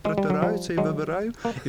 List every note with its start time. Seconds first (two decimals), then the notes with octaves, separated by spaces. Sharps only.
0.05 G#3
0.18 G3
0.30 F#3
0.42 F3 G3
0.78 F#3 G#3
1.45 A#3